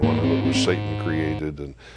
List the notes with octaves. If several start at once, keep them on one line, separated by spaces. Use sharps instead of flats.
G#2 A#3
C4
C4
C4